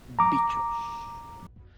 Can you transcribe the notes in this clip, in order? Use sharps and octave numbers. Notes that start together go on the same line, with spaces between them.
A#5 D6